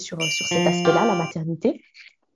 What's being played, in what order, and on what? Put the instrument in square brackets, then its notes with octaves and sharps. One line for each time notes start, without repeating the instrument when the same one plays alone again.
[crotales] D7 F7 F#7
[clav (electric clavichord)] F3
F4 G4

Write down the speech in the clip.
sur, sur cet aspect-là, la maternité.